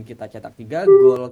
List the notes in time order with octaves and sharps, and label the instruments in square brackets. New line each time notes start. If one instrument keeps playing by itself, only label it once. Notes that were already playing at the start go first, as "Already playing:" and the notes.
[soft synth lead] G4